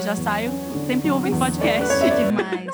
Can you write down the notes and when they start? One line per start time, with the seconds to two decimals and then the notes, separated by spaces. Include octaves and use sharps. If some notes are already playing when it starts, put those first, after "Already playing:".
Already playing: F#3 C#5
0.17 E2
0.46 C#4
0.74 D3
1.04 F#3
1.32 E2
1.61 A3 D5
1.81 B4
1.90 F#2 C#5
2.01 E5
2.11 D5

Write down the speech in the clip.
Já saio sempre ouvindo Pois podcast. é. Demais.